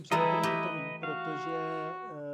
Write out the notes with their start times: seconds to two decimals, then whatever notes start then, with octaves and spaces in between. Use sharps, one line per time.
0.11 E3 G3 A3 E4 G#4 A4 D#5 A#5
0.43 A3 G4 B4 D#5 E5
1.03 F#4 F5